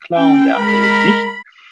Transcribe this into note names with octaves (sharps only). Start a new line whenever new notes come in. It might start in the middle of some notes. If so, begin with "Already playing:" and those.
C#4 G5
G#3 A#4 B5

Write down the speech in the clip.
klar und der andere eben nicht.